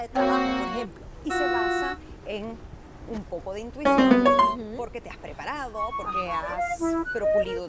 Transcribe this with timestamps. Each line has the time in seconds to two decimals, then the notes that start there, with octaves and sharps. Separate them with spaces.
0.15 A#3 C4 F#4 C#5 G5
1.30 F4 F#4 E6
3.85 C#4
3.98 C4
4.11 B3
4.26 C#5
4.39 C6
5.75 C#6
6.06 D#6
6.29 C#6
6.42 D5
6.56 F5
6.80 E4
7.05 F#6
7.22 D#5
7.44 A#4